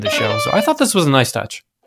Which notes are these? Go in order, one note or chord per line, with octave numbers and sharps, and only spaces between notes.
D#5
D4
C#5
A4
D5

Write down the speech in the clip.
the show. So I thought this was a nice touch.